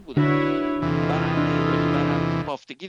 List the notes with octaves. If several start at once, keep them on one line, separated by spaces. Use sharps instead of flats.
D3 D4 E4 F#4 B4 C#5
E2 C3 E3 F4 A4 D#5
D4